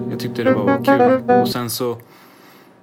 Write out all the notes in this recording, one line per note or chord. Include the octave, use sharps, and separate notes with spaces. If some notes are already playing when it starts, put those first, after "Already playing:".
Already playing: B2 G3 A#3
B2 G3 A#3 C4
C#4
C#4
B3
C4
B2 G3 A#3 B3